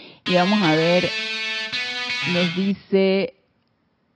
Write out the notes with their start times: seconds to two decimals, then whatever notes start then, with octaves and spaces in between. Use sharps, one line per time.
0.27 G#3
0.64 B3
0.82 A3
1.73 B3
2.10 B3
2.22 C#3
2.34 E3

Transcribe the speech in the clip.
Y vamos a ver, nos dice